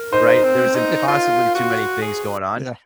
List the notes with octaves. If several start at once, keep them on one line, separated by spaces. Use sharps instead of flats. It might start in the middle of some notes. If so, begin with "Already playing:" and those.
Already playing: A#4
D#4 C5
C4
D#4
F4
F#4
G#4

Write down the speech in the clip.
right there was impossibly too many things going on yeah.